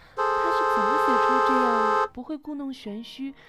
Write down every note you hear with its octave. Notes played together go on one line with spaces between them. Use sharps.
G#4 A4 C5